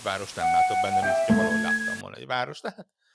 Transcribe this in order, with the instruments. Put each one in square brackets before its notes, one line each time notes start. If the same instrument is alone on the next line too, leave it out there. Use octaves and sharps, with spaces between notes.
[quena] F#5
[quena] E5 [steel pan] G5
[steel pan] A3 [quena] G#6